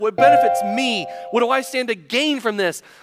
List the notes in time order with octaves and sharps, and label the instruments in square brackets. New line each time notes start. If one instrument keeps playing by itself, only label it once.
[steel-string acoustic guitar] C5 D5 D#5 F5 G5